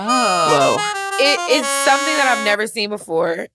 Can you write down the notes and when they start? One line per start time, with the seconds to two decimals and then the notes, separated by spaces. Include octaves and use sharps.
0.08 D#5
0.48 A#4
0.59 C5
0.77 G#4
0.93 G4
1.11 G4
1.24 G4
1.37 F4
1.48 D#4
1.62 C#4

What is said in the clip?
Whoa. It is something that I've never seen before.